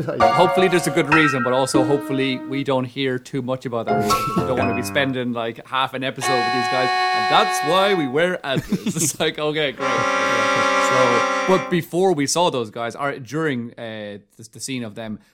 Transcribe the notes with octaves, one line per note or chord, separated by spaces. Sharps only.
C#5 F5 F#5 A#5 D6
E6 F6 G6 A#6 D#7 E7
D#4
D2 G#3 F5
C#6 E6
F2
G2 D#7
F#4 G#5
G3 C4 C#4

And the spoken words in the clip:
hopefully, there's a good reason, but also hopefully we don't hear too much about that reason because I don't want to be spending like half an episode with these guys, and that's why we wear antlers. it's like okay, great, you know. So, but before we saw those guys, or during uh, the, the, scene of them,